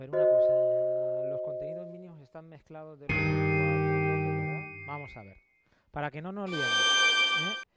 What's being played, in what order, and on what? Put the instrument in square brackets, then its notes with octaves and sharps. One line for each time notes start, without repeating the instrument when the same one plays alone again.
[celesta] F#4 C5 D#5
[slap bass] G2 D#3 [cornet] G4 [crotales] C7 C#7 D#7
[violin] D6 G6